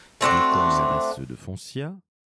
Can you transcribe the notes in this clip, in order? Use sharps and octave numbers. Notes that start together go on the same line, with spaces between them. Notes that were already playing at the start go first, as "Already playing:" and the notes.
A3 C4 D4 F#4